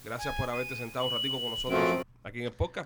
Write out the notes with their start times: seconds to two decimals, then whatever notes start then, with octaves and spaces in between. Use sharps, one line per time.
0.18 G#5
0.53 D#7
1.00 F#7
1.69 F#2 F3 A3 C4 D7